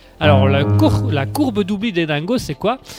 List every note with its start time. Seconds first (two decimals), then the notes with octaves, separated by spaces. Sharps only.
0.24 G2
0.58 G#2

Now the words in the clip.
Alors, la, cour- la courbe d'oubli des dingos, c'est quoi?